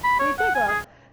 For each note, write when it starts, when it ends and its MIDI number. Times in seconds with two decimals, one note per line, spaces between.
0.04 0.17 83
0.19 0.32 73
0.38 0.53 78
0.55 0.66 80
0.68 0.78 68